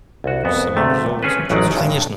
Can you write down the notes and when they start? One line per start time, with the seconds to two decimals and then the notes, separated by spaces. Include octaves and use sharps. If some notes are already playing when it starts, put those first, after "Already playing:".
0.24 C2 F#4
0.45 F2 B3
0.77 D2 C3 A3
1.22 C#4 G#4 A4 B4
1.50 A1 F#2 F#3 G#3 D#4 D5
1.77 G2